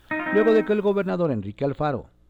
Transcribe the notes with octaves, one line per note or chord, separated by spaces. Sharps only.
D#4
F4
C4 D#4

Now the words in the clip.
luego de que el gobernador Enrique Alfaro,